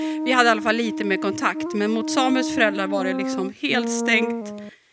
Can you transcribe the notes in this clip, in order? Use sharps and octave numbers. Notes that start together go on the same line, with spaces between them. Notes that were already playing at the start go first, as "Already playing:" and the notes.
Already playing: D#4
D#4
D#4
F4
D#4
D4
D#4
D4
C4
A#3
G#3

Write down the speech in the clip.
vi hade i alla fall lite mer kontakt. Men mot Samuels föräldrar var det liksom helt stängt.